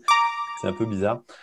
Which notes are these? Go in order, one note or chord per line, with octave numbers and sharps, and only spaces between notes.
A#5 D6